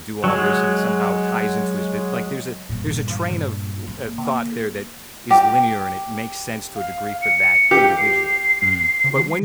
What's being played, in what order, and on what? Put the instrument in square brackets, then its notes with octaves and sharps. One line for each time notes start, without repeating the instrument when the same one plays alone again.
[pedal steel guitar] F#3 G#3
[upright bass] G2 A#2
A#3
[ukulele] G4
[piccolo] F5
C#7
[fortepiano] G4
[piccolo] C7